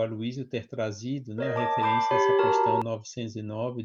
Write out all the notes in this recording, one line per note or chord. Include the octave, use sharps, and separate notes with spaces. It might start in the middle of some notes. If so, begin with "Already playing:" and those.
A#4 C#5 D#5
A5 D6
A5 B5 D6 G6 C7
G4 C#5 B5
F#4 A#4 A5 A#5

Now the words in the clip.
Aloysio ter trazido né, a referência a essa questão 909